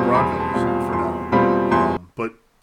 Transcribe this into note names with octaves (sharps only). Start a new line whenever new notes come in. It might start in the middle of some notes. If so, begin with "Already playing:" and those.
Already playing: E2 B2 G3 C4 F4 C6
E2 B5
A5
B2 G3 C4 F4
F5
E2 C6
B2 G3 C4 F4 B5
E2 C6